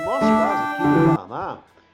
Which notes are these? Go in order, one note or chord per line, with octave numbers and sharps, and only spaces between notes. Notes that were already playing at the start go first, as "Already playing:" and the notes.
Already playing: E5
A3 D4
G5
D4
D3
E3